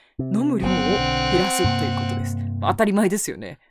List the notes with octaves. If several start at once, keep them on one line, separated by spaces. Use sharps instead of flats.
C3
G1 F#3 B3 C4 F#5
B1 D3
G2 C3 A#3